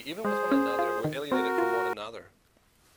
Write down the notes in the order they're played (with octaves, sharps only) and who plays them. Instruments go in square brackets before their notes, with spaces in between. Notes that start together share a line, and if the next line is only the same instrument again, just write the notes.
[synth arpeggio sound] G#3 [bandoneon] G#4 C5
[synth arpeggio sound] C#4
F4
D#3
[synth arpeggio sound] C4 [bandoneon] F#4 A#4
[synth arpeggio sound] F4